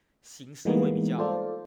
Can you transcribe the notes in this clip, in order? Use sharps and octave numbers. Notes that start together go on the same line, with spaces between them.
E3 G3 G#3 A#3 B3 D#4
F4 A4 C5 D5